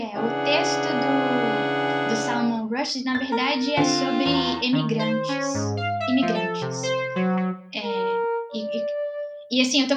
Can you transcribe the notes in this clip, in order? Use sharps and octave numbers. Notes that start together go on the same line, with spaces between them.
C#3 E3 D4 G#4 F#5
A6
A#4
D3 C4 F4
E2
D#3
C5
C#4
G#2
F5
E5
F3
A4
C3
C5
F#3
F#3
A#4
D5